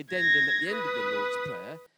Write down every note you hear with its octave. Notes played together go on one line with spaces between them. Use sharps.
G#6 A#6
B4 D#6